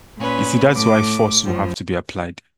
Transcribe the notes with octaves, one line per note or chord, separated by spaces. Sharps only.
A#2 C#4 B4
A2 D6
F#2 F3